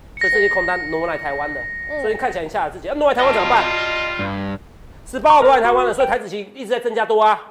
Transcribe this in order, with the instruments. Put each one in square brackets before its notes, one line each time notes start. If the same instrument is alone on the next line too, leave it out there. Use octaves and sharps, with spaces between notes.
[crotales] A#6 C#7
[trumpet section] G3 F4 [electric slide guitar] D#5 A5
[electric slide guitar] G2
[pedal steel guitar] C#6
A#4
F#4
G5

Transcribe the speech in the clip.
所以这些空单挪来台湾的，所以看起来你下来自己，那挪来台湾怎么办？十八号挪来台湾了，所以台子期一直在增加多啊。